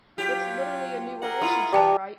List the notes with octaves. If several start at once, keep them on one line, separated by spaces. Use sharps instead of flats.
F#3 F4 G4
G#4 A#4 F#5 A#5
E4 F4 D#6
E3 G4 D5 G5 A5